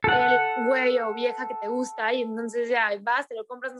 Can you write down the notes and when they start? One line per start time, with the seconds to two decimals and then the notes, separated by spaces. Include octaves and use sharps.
0.04 A4 F#5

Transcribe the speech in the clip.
el güey o vieja que te gusta, y entonces ya vas, te lo compras, no